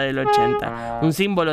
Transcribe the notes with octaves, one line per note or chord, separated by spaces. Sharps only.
G#4
A#2